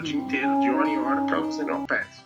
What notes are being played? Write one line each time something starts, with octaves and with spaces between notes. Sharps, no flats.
C4
C#4
D#4
C#4
D#4
D#4
C#4